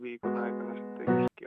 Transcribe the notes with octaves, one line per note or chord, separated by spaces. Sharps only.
G#3 B3 F#4
B2 F#3 B3 F#4